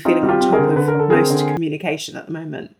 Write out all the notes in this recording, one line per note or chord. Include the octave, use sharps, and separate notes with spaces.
C4 D#4 F4
G3 F#4
F4 G4
C4
G#4 A#4
D3
D3 B4
A#4
D3 A4
C4 G#4 A#4
D3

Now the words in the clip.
feeling on top of most communication at the moment.